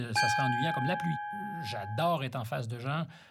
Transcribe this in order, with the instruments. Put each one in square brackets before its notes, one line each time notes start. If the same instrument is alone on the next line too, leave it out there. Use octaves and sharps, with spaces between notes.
[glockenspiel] G#5 G6 G#6 D7 G7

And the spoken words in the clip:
Euh, Ça sera ennuyant comme la pluie. J'adore être en face de gens